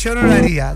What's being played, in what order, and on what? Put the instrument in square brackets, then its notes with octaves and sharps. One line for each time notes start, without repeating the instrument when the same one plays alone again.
[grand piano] A2 E3 B3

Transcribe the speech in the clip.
Yo no lo haría.